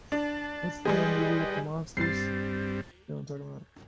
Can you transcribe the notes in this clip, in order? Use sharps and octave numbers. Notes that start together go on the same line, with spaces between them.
D4 A5
G3 G#3 G#4 B4 D#5 G5
G2 G3 C4 A6 C7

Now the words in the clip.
what's the one movie with the monsters? You know what I'm talking